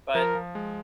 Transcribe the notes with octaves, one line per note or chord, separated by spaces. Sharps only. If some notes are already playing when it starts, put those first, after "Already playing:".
F3 A#4
F3
G#3